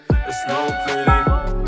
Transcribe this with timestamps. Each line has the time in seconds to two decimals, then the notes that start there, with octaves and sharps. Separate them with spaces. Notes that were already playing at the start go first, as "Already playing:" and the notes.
0.22 F#5
1.07 G5 A#5 E6